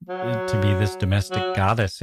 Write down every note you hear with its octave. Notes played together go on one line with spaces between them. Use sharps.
F#3
F#3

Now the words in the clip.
to be this domestic goddess